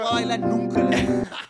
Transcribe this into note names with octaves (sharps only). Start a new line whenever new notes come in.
B2 G3 C4 F4
B2 G3 C4 F4
B2 G3 C4 F4
B2 G3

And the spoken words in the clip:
voy a bailar nunca, le dije.